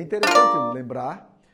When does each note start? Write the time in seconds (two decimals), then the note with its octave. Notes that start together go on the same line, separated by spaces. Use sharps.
0.23 D4
0.27 F4
0.31 A#4
0.35 D5